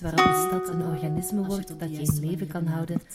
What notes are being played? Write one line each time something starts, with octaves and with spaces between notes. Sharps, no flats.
F#4 D#6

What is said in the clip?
waarop de stad een organisme wordt dat je in leven kan houden